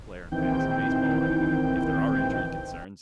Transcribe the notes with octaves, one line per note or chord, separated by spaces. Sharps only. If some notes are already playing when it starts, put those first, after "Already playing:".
A#1 D#3 E3 C4 G5 G6